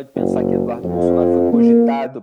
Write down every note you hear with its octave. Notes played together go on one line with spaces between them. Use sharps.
F#1
F2
A#3